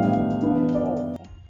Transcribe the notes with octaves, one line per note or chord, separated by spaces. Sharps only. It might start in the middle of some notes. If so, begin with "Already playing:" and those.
Already playing: A2 G3 B3 D4 F5
E3 B3 D4
D5